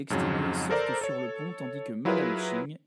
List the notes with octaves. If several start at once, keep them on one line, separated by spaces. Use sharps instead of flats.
F2 G#2 C#3 F#3
A4 A#4 C5 D5 A#5
A4 C#5
F#3 E4 F4 G#4 A#4 B4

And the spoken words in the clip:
exténués sortent sur le pont tandis que Madame Ching,